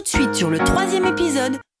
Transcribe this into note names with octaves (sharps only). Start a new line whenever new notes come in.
G#2 A#4
F#3 A#3 C#4 A#4
G#2 A#4